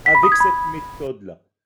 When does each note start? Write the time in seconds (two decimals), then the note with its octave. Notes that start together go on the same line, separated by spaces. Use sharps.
0.06 B6
0.15 B5
0.23 D#6
0.32 G#6
0.40 B5